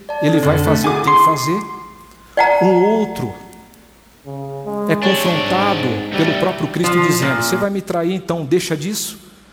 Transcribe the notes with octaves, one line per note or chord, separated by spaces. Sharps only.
D5 A5
C4 D4 A4
F2 D3
A3
E4 G#4 F#5 G#5 D6
C6
D5 F#5 A#5
C#3
G#3
C3 D4 C#5
G#2
C2 G3 A3
F3
A#2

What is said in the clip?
ele vai fazer o que tem que fazer. Um outro é confrontado pelo próprio Cristo dizendo: Você vai me trair, então deixa disso,